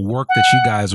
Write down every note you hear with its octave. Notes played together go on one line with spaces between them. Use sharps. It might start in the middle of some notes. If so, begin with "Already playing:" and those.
F#5